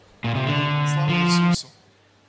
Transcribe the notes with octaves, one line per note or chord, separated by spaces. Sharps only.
A#2
C3
D3
F3